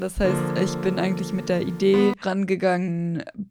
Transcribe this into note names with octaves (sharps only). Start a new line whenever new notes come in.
D3 F3 A#3
B3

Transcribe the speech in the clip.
Das heißt, ich bin eigentlich mit der Idee rangegangen,